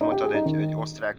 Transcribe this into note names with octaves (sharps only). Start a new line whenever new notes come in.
D#4
G4
G#4
D#4
D#3